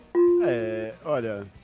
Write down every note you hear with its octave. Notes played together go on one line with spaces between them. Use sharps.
F4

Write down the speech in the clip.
É, olha,